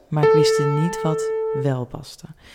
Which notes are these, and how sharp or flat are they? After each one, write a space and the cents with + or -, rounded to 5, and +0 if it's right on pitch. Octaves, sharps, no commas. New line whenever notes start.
A4 +5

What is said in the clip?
Maar ik wist niet wat wel paste.